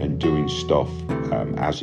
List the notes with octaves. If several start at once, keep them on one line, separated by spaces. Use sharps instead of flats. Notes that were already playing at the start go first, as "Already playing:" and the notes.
Already playing: E2 B2 F#3 A3
F#4
D2 C3 E3 A3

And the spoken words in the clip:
and doing stuff um, as